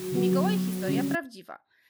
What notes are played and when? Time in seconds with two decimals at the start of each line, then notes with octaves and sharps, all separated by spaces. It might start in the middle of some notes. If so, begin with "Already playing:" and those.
Already playing: D3 F#3 F#4
0.12 D3 F#3 B3 F#4
0.88 D3 G3 C#4